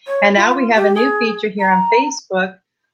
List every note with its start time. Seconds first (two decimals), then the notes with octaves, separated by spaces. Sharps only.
0.07 C#5
0.36 F4
0.75 G4
0.95 G#4
1.60 A#5